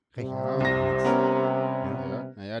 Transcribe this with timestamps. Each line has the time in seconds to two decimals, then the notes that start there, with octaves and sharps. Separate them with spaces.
0.18 C3 G3
0.60 C2 A#6
1.05 B3 C#4 A#4